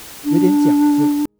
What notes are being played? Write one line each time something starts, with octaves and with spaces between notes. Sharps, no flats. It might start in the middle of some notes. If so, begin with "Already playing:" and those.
D4